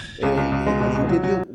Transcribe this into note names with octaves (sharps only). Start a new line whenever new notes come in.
C#2
C#2
C#2
G#3
B2
B2
F#3
F#3